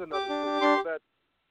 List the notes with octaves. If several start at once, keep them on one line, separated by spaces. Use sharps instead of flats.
G4 D6
D4
G4
D4 C6